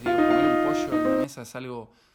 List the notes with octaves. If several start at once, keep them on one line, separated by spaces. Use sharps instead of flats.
F4
D#4
F4
D#4
D#4
C4